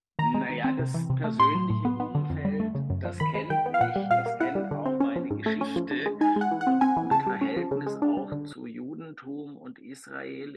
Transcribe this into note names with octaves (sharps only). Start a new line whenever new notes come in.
D#3 A#5
G#3
D#3
C4
C3
E3
C3
A3
A2 C6
F#3
A2
B3
B3
D3
F2
G3
A3
C#3
F#2
F3
D#3 B5
G#3
D#3 G5
B3
F5
A#2 F#5
G3
A#2 F5
A#3
E4 F#5
G3
D3
C4
C#4
F3
G#2
A3
C#4
F3
D3
G#3
D#4 G#5
G#3 F#5
E3
F#5
C4
C4 G#5
E3
C#3 A5
G3
C#4
F3
C#3
G#3
D4
G3
D3